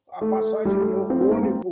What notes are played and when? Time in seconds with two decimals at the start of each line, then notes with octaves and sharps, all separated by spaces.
0.21 A3
0.65 G3
0.80 A3
1.10 C4
1.21 C4
1.31 A#3
1.43 C4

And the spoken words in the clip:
a passagem de o ônibus,